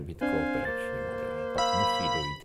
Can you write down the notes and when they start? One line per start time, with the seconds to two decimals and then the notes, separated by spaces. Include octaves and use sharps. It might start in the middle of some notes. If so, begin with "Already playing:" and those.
0.21 C4 D4 C5 F5 G#5
0.65 A#3 A6
1.58 F5 B5 E6